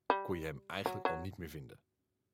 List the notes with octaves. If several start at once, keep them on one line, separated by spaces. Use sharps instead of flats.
G3
F#3
F#3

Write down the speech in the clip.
kon je hem eigenlijk al niet meer vinden.